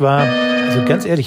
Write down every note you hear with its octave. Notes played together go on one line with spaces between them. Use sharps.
A#3 B3 D5 D#5